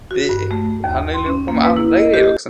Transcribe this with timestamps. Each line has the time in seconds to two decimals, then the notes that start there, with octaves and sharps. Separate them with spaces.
0.11 F#4
0.29 G2
0.51 A3
0.84 D#2
1.14 C6
1.26 C#4
1.48 A#3
1.64 B4
1.77 E4
1.98 D#5
2.14 G4